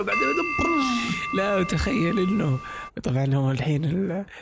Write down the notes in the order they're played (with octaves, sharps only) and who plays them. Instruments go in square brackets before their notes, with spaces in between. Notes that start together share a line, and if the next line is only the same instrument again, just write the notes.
[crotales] D6 C7 E7